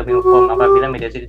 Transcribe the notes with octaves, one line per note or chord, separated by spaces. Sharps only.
F#4
F#4
G4